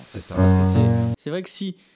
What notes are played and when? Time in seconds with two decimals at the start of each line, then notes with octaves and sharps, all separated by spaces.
0.35 F#2
0.73 A#2